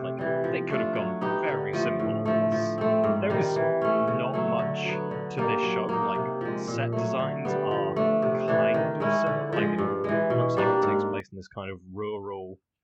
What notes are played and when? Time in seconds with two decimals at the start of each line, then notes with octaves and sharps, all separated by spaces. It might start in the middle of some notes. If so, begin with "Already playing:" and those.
Already playing: C3 A3 C4
0.19 E3 G3
0.44 F3
0.70 A3 D4 F4
0.96 F#3
1.21 B3 D#4 G4
1.48 D3
1.73 F3 A3
1.99 A2
2.25 F3 A3
2.52 F3
2.78 A3 C4
3.04 G#2
3.30 D#3 G3
3.56 E3
3.82 A3 C#4
4.08 C#3
4.34 F#3 A3
4.59 D3
4.85 F#3 B3
5.11 D3
5.37 G3 A#3 D#4
5.63 F#3
5.89 A#3 D#4
6.15 C3
6.41 F3 G#3
6.67 A#2
6.93 F#3 A3
7.19 D3
7.45 G3 B3
7.71 F3
7.96 A3 D4
8.22 C3
8.48 E3 A3 D4
8.74 D#3
9.00 G#3 C#4 E4
9.26 D3
9.53 F3 G#3
9.78 G2
10.04 E3 G#3
10.30 B2
10.57 G3 A#3 D4
10.82 G#2